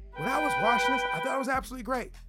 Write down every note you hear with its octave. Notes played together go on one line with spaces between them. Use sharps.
B4 G5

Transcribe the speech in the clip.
When I was watching this, I thought it was absolutely great.